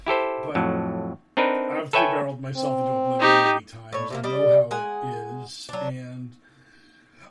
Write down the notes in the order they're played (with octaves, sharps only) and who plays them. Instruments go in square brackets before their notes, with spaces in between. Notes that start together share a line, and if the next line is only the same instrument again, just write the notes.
[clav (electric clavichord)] E4 G4 A4 C5
F2 A2 F#3
C4 D4 D#4 A#4 B4
A4 B4 C#5 E5 G5 G#5
[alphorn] C4
[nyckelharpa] D#4 G4
[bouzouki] A2 C#5
C3 D#3 A#3
G3 D5 D#5
G#3 F#5 G#5
F#3 D4